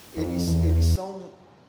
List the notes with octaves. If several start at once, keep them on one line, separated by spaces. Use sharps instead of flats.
F2
E2